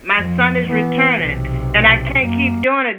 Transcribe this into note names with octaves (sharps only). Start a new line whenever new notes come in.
F2 F3
E3 B3
B1 C3
F#2 A#3